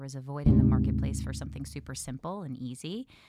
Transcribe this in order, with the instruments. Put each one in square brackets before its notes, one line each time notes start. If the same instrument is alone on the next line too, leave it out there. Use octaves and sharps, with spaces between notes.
[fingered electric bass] D2 G#2 C3